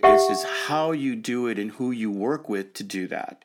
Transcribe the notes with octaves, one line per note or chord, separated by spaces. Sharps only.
G4 E5 F#5 C#6